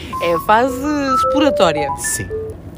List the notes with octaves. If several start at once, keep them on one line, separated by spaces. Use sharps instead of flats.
C6
C#6
B4
D#6
E6
C5
D5
G#5
B5
A6
A4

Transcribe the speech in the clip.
é a fase exploratória. Sim.